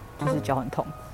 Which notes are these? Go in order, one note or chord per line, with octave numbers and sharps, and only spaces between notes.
D3
C4
G#2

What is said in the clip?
就是脚很痛。